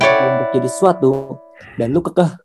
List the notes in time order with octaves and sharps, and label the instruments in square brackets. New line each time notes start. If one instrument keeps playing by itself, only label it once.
[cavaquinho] E4 D5 F#5 [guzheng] C#5 G5